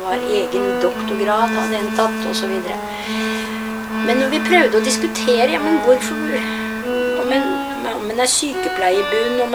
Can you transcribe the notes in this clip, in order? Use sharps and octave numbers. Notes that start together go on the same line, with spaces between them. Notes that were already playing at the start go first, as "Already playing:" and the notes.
B3
B3
A3
A3
A3
G#3
A3
A3
A3
A3
A3
A3
G#3
A3
B3
C#4
F#4
D4